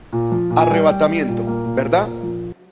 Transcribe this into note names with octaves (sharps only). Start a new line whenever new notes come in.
A#2
F3
A#2
G#5
G3 G5
G3
G3
A#2
A#3
A#2
A#3
A#2
F3